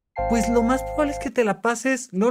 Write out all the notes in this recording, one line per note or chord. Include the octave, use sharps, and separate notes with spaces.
G#1 C5 F5 G5 A5 C7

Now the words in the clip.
pues lo más probable es que te la pases, ¿no?